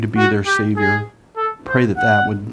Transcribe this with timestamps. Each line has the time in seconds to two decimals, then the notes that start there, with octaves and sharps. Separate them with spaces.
0.17 F#4
0.46 G4
0.77 G#4
1.36 A4
1.68 C5
1.97 F#5